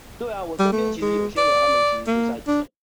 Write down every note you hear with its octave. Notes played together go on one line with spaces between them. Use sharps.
G3
A3
G#3
D5
A#3
D4